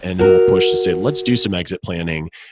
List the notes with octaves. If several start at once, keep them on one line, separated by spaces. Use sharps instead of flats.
F#4 A#4